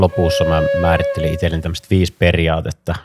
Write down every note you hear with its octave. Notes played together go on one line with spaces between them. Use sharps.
C#5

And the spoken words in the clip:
lopussa mä määrittelin itselleni tämmöistä viisi periaatetta